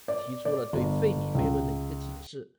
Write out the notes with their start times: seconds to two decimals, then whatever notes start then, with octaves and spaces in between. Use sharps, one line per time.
0.08 D5
0.45 D5
0.73 G1
1.35 C#2